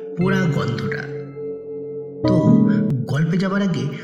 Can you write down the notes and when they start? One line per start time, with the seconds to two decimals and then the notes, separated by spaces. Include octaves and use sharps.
0.21 G1 C#3 E6 C7
2.23 F2 B2 D#4 C#5 D#5 B5
2.44 A2 C3 E3 G#3 A#3 C#4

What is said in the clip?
পোড়া গন্ধটা। তো গল্পে যাবার আগে